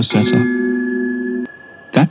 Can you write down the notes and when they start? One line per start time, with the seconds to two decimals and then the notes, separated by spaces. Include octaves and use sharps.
0.10 G#3 A3 B3 F4 F#4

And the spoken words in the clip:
setup. That